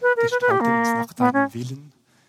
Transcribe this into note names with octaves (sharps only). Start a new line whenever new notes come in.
B4
A#4
B4
B4
G4
A#3
B3
C#4